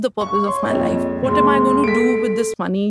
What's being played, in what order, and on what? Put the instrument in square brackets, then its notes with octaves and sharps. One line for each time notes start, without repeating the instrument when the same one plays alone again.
[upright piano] C#6
[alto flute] C#5 [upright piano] C6
[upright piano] A#1 F2
[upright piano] E1 D#2 B2 [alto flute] C6
[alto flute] A4 [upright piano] B6 D7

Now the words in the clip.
the purpose of my life? What hmm. am I going to do with this money?